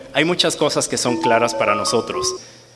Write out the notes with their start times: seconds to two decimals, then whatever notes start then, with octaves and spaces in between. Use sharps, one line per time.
1.08 E4
1.24 A5
1.53 C#5
1.68 D#6
1.87 C#6
2.14 F#4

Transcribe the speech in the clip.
Hay muchas cosas que son claras para nosotros.